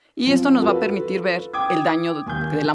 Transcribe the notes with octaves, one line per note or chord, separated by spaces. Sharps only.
F3 C4
F4 F#4 A4 B4
G5 D6 D#6 G#6
D#2 G#5 G6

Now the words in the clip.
Y esto nos va a permitir ver el daño de la